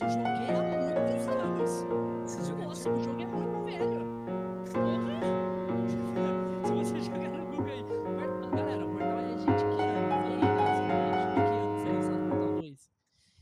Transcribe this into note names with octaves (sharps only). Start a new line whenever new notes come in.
A#2 F5
F#5
F3 D#5
D#5
D#5
A#2 C#5
C5
F3
A#4
A#2 A#4
F3
A#2 A#4
F3 G#4
A#4
G#4
A#2 A#4
F#3
A#2 C5
F#3
A#2
F#3
A#2 G#4
F#3
G#2
A#4
F#3
C5
G#2 D#5
F#3 F5
G#2 F5
F#5
F#3
G#5
G#2 F#5
G#5
F#5
F#3 F5
F#5
G#2 F5
D#3 F#3
G#2 C#5